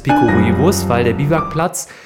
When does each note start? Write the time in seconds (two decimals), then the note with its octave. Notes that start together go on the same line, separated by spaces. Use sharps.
0.09 D4 G#5 F#6
0.28 D#1 F#2 F3 G3 A#6
1.38 D6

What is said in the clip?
Pico Ruivos, weil der Biwakplatz,